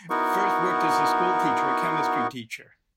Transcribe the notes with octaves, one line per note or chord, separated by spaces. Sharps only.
B3 D#4 E4 F#4 A#4 C#6